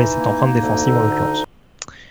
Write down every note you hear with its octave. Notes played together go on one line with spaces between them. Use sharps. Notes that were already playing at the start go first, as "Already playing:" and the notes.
Already playing: E3 D#4
A#3
A#3
D2
D3
D2